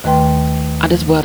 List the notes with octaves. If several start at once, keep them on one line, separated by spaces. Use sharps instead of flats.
D#2 D#3 A3 B4 G5 C6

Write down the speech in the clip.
ada sebuah